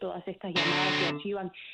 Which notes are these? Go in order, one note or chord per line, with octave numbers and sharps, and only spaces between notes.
D3 F#3 C4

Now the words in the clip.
Todas estas llamadas se archivan